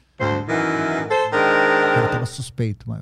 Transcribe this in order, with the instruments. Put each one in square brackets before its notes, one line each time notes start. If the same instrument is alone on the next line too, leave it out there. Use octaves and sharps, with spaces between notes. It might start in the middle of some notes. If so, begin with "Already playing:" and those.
[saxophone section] D2 C5
F#2 D#3 E3
A4 C5
D#3 G#3 C4 D4 A#4